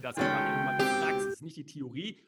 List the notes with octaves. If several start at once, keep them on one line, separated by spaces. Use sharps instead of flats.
C#2 B2 D#3 G#3 A3 C#4 G5
C4 G4